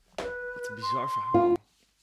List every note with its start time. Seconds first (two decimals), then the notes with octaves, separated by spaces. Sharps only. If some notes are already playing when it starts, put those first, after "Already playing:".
0.21 B4
0.82 C6
1.34 F4